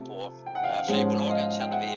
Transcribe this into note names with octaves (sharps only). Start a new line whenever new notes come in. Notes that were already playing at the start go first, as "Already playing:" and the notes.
Already playing: C3 F3 A3
G5
F#5
F5 G5
G#2 F3 G#3 C#4
D#5 F5
G5
E5 F#5